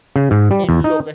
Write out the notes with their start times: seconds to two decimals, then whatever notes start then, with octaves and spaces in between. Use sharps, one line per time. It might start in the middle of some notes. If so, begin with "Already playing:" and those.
0.16 C#3
0.31 G#2
0.51 G3
0.69 E2
0.84 D#4